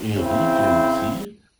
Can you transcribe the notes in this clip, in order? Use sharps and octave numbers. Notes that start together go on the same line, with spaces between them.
C#3 C4 E4